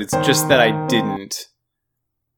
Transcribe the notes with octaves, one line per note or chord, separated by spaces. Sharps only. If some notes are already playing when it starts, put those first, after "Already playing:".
D#3 C5
D#3
C4